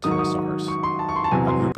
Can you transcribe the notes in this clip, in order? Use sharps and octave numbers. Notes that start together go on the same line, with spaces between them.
G#2 D#3 F#3 D#6
C#6
D#6
C#6
C6
A5
C#6
C6
A5
E2 C3 F#3 G#5
C6